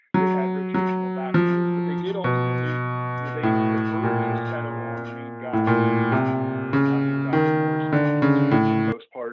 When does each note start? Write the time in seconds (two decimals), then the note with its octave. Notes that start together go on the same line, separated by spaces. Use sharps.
0.14 F#3
0.74 F#3
1.34 F3
2.24 B2
3.43 A2
4.03 A#2
5.53 A2
5.67 A#2
6.12 C3
6.73 C#3
7.33 D#3
7.92 D3
8.22 C#3
8.51 A2